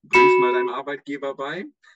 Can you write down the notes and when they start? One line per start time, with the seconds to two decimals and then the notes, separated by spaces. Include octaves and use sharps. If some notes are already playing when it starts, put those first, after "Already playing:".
0.13 F#4 B5 C#7 E7